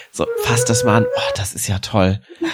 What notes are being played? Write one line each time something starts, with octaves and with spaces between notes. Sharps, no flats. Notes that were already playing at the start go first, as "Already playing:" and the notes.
A#4
G#4
A#4
B4
B4
C#5